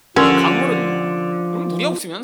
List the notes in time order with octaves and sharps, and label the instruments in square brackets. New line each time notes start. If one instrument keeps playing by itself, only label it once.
[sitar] D3 [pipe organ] F3 [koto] C#4 [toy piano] G4 A#4 C6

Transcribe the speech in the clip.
강물은요. 그럼 물이 없으면